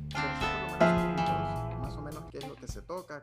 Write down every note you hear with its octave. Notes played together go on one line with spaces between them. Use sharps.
C4 D4 F4
B3 A4 E5
F3 F4 G#4 B4 E5
E3